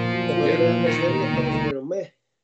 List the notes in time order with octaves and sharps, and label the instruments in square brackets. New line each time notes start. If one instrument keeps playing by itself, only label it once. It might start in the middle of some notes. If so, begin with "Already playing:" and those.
Already playing: [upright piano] A#2 A#3 [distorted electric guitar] F3
[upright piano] F#3
F4
A#2
[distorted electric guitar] D#3 [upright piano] A#3
[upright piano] B2
C#2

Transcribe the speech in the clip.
Después vienen las lesiones y nos quedamos sin él un mes.